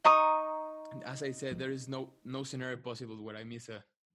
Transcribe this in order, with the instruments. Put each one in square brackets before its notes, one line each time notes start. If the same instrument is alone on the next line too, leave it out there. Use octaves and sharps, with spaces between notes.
[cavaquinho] D#4 A#5 C#6 D#6